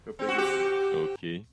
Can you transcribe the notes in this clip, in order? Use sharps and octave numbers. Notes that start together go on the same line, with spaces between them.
C4
F#4
G4